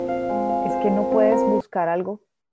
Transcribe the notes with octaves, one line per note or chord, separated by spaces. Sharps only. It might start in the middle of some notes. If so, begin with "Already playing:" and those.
Already playing: A#2 F3 C4
F5
G#3
F5
C5
A#4
C4
A#4